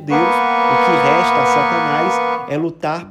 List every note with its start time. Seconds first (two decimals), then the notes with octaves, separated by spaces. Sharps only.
0.11 A#3 B3 B4 C#6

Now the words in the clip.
Deus. O que resta a Satanás é lutar